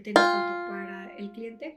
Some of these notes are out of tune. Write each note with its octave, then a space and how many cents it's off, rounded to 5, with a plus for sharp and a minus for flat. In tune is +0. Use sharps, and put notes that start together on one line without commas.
F4 +0 G5 +30